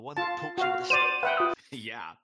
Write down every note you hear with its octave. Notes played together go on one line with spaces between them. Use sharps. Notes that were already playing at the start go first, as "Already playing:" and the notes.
F4 A5
F#4 F5
C5 D5 D#7
B4 E5 F#5 G5
F4 D#6